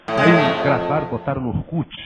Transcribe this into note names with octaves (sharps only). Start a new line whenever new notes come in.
A2
G#3
A2
A3
F2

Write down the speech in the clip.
Aí gravaram, botaram no Orkut.